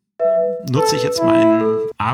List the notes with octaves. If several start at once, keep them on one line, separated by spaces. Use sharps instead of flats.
B4 E5
A4 B4
E4
A4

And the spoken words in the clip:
nutze ich jetzt mein,